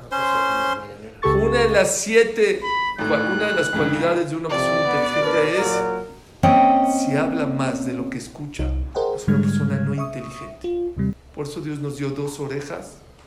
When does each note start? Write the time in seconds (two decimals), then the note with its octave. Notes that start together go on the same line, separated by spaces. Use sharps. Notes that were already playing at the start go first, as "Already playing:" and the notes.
0.11 C#4 C5 C6
1.22 C#2 C#3 G4 A4 C#6 A6
2.63 B5
2.98 G#1 A2 F#6
3.73 F2 G#2 C#3
4.50 F2 C3 D5
4.85 B3
5.22 D4 A#4 B4
5.57 A#2 F#3 A#4
6.43 A#3 C4 C#4 D#5 F#5 G5
8.59 C2 D#4
8.95 G#4 A#4 C5 D#5 F#5 G5
9.28 G#2 D3 G3 G#3 F6 G#6
9.98 E5 C#6 D#6
10.64 F4
10.97 D#2 C3 G3